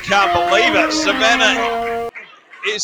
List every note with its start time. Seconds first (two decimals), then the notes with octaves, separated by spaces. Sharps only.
0.22 F4
0.66 D#4
1.11 C4
1.55 A#3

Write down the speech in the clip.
can't believe it. Savannah is